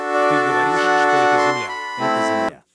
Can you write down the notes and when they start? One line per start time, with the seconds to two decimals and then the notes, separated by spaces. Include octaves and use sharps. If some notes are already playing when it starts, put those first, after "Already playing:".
Already playing: D4 F#4 A4
0.14 D5
0.45 D5
0.76 F#5
1.07 F#5
1.38 C6
1.69 B5
2.00 A3 C4 E4